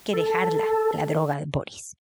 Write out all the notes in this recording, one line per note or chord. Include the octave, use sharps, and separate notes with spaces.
A4